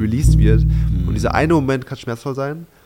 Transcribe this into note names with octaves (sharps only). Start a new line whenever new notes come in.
A#1 D#3